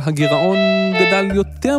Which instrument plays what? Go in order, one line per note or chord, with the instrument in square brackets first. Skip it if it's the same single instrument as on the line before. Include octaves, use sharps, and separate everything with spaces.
[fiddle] E5
E5
A4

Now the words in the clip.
הגירעון גדל יותר